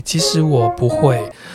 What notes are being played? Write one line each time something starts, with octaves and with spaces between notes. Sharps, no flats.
G#4 C#5
F#4
F4
D#4 D#5
F4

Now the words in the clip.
其实我不会。